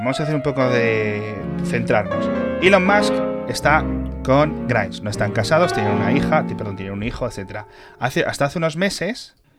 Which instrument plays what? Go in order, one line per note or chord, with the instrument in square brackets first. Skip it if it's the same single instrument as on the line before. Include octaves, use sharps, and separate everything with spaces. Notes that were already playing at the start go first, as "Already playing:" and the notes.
Already playing: [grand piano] F5
E5
D#5
[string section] A2 F3 A3 C#4 [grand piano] C#5
[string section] D2 C#3 F3
[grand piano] D5
[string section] E2 C3 E3 G3 A#3 [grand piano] C#5
[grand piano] C5
C5
[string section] D3 F3 G#3 C4 [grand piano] A4
[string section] C2 C3 D#3
C#3 F3 A#3
A1 G#2 D#3 G3
[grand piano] F4
F#4
G4
G#4
[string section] A#2 F3 A#3 C#4 [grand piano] A4